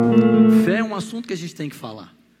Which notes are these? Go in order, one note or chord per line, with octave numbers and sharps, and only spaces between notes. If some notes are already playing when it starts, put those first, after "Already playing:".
Already playing: A#2
A3
A3